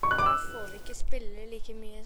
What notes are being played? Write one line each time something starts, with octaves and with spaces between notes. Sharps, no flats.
C#6
F#6
D6
E6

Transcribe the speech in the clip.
da får vi ikke spille like mye.